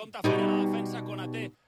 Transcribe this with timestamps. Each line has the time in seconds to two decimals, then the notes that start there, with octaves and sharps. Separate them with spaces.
0.24 B2 G3 D#4